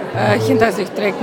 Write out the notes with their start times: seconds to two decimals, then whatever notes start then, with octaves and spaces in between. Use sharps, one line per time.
0.13 A#2
0.20 A#3
0.27 A2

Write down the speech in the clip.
äh, hinter sich trägt.